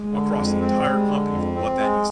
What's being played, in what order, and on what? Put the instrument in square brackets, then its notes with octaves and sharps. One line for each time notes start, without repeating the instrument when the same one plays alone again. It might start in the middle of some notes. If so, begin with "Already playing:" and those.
Already playing: [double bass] G#3
[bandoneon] D3
F2
C4
[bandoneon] G3 [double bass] G#3
[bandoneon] D3
F2
C4
G#3